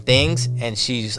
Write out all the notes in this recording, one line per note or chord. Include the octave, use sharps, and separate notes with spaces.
C3
G2
F2
B2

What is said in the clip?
things, and she's